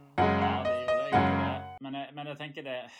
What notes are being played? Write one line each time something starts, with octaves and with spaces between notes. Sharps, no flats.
F#2 C#3 G#3 F#5
F#5
D#5
D#5
F#2 C#3 G#3 F#5